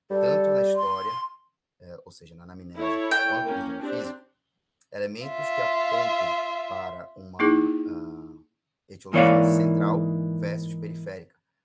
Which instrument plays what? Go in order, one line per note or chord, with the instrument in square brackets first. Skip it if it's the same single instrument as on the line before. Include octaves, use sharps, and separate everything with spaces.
[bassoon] G3 [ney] A4
[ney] C6
[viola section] E4 A4 C#5
[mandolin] G5
[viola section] A#3 C#4
C4 D4 G4
[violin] F4 E5
[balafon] A#3 D#4 E4 G#4
[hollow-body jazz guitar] G#2 E3 A#3 C#5 D5 F5